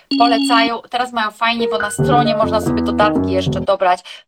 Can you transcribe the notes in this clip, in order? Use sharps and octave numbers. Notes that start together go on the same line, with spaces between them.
C#4
A#4
F#6
D#1
D3
D#5
F2
E2
D#3
F#2
E1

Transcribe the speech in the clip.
polecają. Teraz mają fajnie, bo na stronie można sobie dodatki jeszcze dobrać.